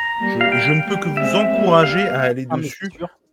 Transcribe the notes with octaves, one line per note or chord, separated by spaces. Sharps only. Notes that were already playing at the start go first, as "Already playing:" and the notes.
Already playing: A#5
G3 A#3
F5
G5
G3 A#3
G#3 C4 E5
G3 A#3
F5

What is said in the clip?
je- et je ne peux que vous encourager à aller Ah, dessus.